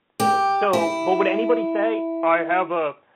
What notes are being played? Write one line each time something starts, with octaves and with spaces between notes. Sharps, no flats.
G4
E4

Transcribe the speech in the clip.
So, but would anybody say, I have a